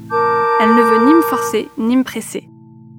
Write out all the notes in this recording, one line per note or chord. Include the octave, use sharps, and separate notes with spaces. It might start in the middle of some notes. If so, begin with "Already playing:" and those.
A#4 A5 D6 G6